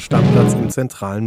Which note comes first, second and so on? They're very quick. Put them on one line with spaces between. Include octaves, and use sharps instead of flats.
D3 F#3 B2 E2 G#3